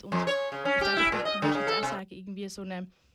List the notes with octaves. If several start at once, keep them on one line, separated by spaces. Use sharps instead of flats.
F2
C#5
C#3
C#4
G4
E4
A#2
D#5
D3
C#3
A4
C3